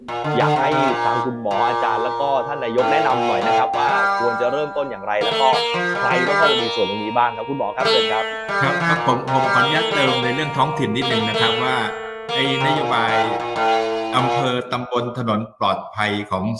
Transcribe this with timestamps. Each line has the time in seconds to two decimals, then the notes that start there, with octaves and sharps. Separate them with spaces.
0.08 A#2
0.24 D3
0.40 D3
0.56 C3
0.71 C3
0.88 A#2
1.51 A#2
2.78 A2
3.10 A#2
3.41 A2
3.73 A#2
3.89 G3
5.21 A#3
5.31 A3
5.53 A#3
5.74 F3
5.95 G3
6.11 F3
6.26 G3
6.42 A3
6.58 A#3
7.80 G3
7.85 A3
8.48 G3
8.64 F3
8.80 E3
8.96 A#2
9.27 C3
9.44 G3
9.59 A#3
9.75 A3
9.91 G3
10.07 A#3
10.22 A#3
11.02 A#3
11.10 A3
11.19 A#3
11.34 A3
12.29 A#3
12.45 A#3
12.60 C3
12.76 A#2
12.92 A2
13.08 A2
13.24 A#2
13.40 A#2
13.56 A2
14.19 A#2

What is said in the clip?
อยากให้ทางคุณหมออาจารย์ แล้วก็ท่านนายกแนะนำหน่อยนะครับ ว่าควรจะเริ่มต้นอย่างไร แล้วก็ใครต้องเข้ามามีส่วนตรงนี้บ้างครับ คุณหมอครับเชิญครับครับครับผมผมขออนุญาตเติมในเรื่องท้องถิ่นนิดนึงนะครับว่าไอ้นโยบายอำเภอตำบลถนนปลอดภัยของ